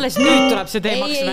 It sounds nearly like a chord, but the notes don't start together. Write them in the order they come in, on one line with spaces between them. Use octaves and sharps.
D5 C#5 A#4 C4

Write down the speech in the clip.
alles nüüd tuleb see teemaks või?